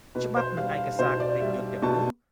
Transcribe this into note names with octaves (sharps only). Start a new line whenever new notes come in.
B2 B4
C5
G3 F5
F5
B2 C5
D5
G3 E5
B2 A5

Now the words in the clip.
ច្បាប់និងឯកសារគតិយុត្តទាំងនោះ